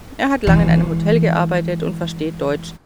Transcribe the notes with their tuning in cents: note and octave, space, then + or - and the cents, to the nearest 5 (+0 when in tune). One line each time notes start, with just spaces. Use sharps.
E3 +0 G#3 +0